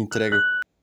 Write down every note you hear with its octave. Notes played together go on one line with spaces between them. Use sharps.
F#6
F#6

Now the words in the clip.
entrega